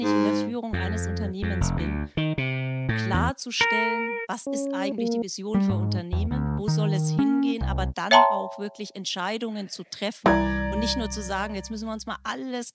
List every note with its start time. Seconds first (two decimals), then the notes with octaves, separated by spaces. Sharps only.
0.02 G#2
0.73 F2
1.42 F2
1.61 F1
1.77 D2
2.17 D#3
2.38 C3
2.89 A2
3.14 E2
3.61 A#4
4.46 C#4
4.98 A#3
5.54 G3
5.70 G#2
6.13 E2
6.31 D2
6.68 D#3
7.19 C#4
7.61 C2
8.11 C#5 E5 G5 A5 A#5 C6
10.26 C2 E3 G3 D5 A#5 G#6